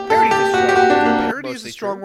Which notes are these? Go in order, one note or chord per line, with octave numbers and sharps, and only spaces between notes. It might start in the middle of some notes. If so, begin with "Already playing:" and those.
Already playing: G4
A4
G4
F#4
G4
F#4
D4
A#3